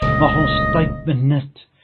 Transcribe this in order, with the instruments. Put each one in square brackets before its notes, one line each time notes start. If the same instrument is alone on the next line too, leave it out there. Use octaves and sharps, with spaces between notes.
[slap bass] D#1 C#2 D3 [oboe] D#5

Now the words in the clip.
Mag ons tyd benut